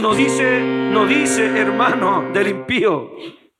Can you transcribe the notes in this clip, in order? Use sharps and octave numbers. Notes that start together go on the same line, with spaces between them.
C3 A#3
C#3 G3 A#3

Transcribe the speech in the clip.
no dice, no dice, hermano, del impío.